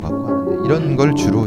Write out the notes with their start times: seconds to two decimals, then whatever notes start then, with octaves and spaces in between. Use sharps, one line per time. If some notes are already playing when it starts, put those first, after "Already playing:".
Already playing: G#2
0.09 C#4
0.28 C#4
0.47 F#3
0.64 F#1
0.83 F#1
1.00 D3
1.18 F#2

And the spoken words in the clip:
갖고 하는데 이런 걸 주로